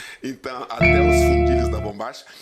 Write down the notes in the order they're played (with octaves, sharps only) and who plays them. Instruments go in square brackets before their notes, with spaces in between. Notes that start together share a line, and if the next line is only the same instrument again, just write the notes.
[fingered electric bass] D1 D2 F3 [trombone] F4 [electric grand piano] E5 C#7 D7